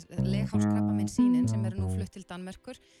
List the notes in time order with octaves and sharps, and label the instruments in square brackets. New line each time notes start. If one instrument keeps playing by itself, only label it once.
[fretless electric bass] C2
G#2
B3
A2
F#2